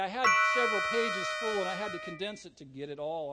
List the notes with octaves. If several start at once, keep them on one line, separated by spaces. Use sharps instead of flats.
D#5 C#6 E6 F#6 B6 D7